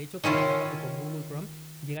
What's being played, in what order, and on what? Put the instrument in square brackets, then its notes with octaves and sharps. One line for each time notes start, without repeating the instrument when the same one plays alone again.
[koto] D#3 C#4 E4 F4